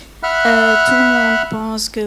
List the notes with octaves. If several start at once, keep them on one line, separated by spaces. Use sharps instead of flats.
E5 F#5 B5 F6 F#6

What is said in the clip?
tout le monde pense que